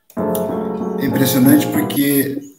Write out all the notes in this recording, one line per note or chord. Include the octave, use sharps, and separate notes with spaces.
F#2 C#3 F3 A3 D4
C#2 C#3 F#3 A3
C#2 C#3 F#3 A3
A#2 F3 G#3 C#4
A#2 F3 G#3 C#4
A#2 G3 B3 E4